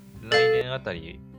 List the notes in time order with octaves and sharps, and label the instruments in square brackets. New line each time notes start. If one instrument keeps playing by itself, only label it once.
[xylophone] A4 F5 A6